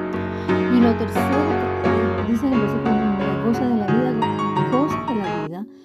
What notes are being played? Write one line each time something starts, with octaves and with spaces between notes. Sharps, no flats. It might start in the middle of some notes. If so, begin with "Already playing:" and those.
Already playing: F#1 F#2 F#3 D#4 G#4
F#1
F#2 F#3 D#4
F#1 G#4
F#2 F#3 A#3 C#4 F#4
G#4
F#1 F#4
F#2 F#3 A#3 C#4
C#2
C#3 G#3 C#4
C#2 F#4
C#3 G#3 C#4
G#2 F#4
F#4
D#3 F#3 G#4
G#2 A#5
C#6
D#3 F#3 A#5
C#6
A#1 C#6
A#5
G#3 G#5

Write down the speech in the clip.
Y lo tercero que te dejo, dice en el versículo 9, mira, goza de la vida, goza de la vida